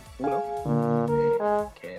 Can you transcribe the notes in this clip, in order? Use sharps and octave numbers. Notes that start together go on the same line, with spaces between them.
G#4 F5 G#5
A#2 D3 A#3
A#4
G#3 G#5